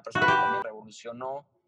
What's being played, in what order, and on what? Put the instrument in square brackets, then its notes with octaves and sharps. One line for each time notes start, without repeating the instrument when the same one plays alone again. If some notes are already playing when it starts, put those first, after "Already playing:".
[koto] F#4
B4
G4